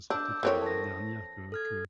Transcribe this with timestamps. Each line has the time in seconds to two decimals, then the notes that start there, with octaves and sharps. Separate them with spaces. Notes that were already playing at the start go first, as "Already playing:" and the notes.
0.10 D4 D6 E6 G6
0.43 E3 C4 E4 A4 A#4 C#5
0.62 A5 A#6
1.52 A4 F6 G#6